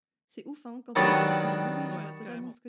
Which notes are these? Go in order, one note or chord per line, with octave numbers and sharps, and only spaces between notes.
D#3 F#3 G3 B3 D4